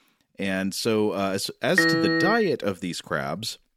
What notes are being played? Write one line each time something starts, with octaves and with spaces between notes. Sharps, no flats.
E3 A#6